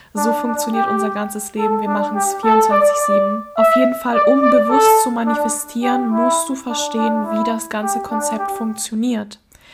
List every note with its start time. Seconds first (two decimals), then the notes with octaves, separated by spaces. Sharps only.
0.17 D4
0.46 D4
0.74 G4
1.59 A4
1.87 D4
2.15 G4
2.44 A4
2.71 D5
3.00 D5
3.57 E5
4.14 D5
4.42 D5
4.71 A4
5.26 D4
5.83 G4
6.12 E4
6.69 D4
6.97 D4
7.25 E4
7.82 G4
8.11 D4
8.38 G4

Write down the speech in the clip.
So funktioniert unser ganzes Leben. Wir machen es 24/7. Auf jeden Fall, um bewusst zu manifestieren, musst du verstehen, wie das ganze Konzept funktioniert.